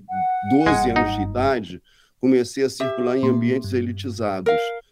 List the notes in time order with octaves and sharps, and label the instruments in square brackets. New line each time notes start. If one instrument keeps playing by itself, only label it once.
[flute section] F#5
[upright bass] F#1 G2 [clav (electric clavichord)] G#3 G#5
[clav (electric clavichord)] D#4
[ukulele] G4 E5
[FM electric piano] A#2 A#3 C6
G2
[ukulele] A#4 F5